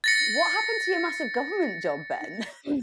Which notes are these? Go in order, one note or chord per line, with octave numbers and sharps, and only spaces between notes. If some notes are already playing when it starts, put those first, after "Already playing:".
A6 A#6 C#7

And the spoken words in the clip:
what happened to your massive government job, Ben?